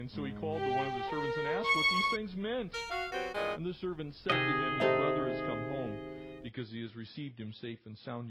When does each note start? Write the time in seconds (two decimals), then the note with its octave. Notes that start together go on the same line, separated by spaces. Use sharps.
0.12 G#2
0.54 G4
1.11 A#4
1.65 C#6
2.73 A#4
2.90 F#4 F5
3.11 F#3 B3 C4 F#4 G4
3.34 E2 G2 A#2 G#3 G#4 D#5
4.30 C3 D#3 G#4 D#5
4.80 D#3 D#4 G4 A4 C5 E5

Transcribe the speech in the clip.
And so he called to one of the servants and asked what these things meant. And the servant said to him, your brother has come home because he has received him safe and sound.